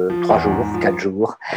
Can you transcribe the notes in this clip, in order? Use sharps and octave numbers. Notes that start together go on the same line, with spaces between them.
F3
E2
G#2
F3